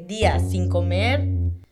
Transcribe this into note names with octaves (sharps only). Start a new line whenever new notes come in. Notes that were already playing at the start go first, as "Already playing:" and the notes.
F2
F2
F#2
F2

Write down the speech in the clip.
días sin comer.